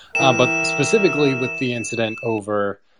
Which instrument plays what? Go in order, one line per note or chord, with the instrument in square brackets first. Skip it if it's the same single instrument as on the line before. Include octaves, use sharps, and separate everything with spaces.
[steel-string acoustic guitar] E3 G5 [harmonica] A#4 E5 [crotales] E7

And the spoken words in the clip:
Um, but specifically with the incident over